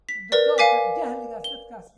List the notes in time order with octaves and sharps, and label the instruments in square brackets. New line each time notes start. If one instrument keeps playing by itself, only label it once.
[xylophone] B6
A#4 B4 D5
F5 G#5 D6 B6
G7